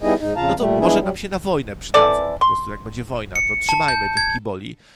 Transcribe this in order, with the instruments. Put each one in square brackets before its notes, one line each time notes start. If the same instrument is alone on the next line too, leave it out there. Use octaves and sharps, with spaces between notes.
[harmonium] G3 B3 D#4 E4 G#4 D#5
G#2 D#4
F2 C#3 F4 F5 A5 A#5
A#2 G3 A3
E3 G#3 B3 D4 E4 G#4
F#3 G3
[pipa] E3 C4 A4 D5
C6
[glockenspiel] C#7
A5
G6
G#6